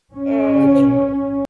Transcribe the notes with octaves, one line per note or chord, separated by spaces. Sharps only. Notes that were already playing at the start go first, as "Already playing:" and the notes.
C#4